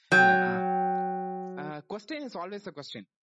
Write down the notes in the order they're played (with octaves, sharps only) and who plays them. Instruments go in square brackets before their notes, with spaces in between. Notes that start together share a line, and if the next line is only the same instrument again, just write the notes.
[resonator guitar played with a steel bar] F#3 [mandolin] G5